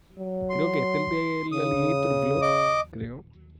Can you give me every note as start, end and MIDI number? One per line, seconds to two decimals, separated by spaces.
0.19 1.23 54
0.50 1.46 84
1.52 2.82 49
1.52 2.41 87
2.42 2.81 75
2.42 2.81 86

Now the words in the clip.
Creo que este es el del Alligator Blood, creo.